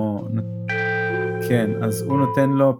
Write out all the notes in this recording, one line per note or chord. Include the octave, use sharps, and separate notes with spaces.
A2 F3
A4 G5 B6
F4 F#4
B5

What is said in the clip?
נות, כן, אז הוא נותן לו